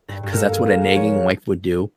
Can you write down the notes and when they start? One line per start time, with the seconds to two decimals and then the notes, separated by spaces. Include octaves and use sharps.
0.09 G2
0.23 G2
0.32 A#3 A4 A#4
0.52 A#3 G#4
0.67 A#3 A#4
0.82 A#3
0.95 F3 C#5
1.10 A#3